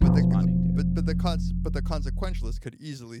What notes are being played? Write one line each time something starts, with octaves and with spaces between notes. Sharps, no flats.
E1 F3